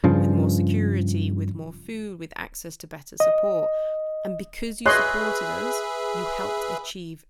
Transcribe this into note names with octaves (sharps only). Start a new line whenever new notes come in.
G2 C#3 F3
D#5
G#4 B4 C#5 D#5 E5 C6 F#6